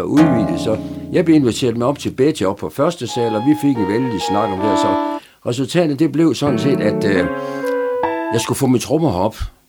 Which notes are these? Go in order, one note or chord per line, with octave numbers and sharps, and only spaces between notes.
F2 D3 E3 G#3 C#4 F4
G#5
A#4
A#4 G#5
D4 E4
D#3 F#3 A3
A4
C#3 C4 C#4 C5
B4
E4 A5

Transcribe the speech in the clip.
at udvide det. Så jeg blev inviteret med op til Betty op på første sal, og vi fik en vældig snak om det her. Så resultatet det blev sådan set, at øh, jeg skulle få mit trommer op,